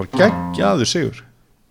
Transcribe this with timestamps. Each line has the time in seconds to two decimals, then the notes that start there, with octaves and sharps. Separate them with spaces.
0.13 C3
0.18 A#2
0.23 G2
0.28 F2